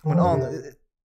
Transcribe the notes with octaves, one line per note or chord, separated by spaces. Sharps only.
D#3
F3
F#2
C3